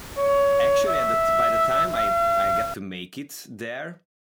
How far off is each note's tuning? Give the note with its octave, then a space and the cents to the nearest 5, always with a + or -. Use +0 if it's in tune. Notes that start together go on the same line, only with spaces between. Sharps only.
C#5 +20
E5 -5
F5 -45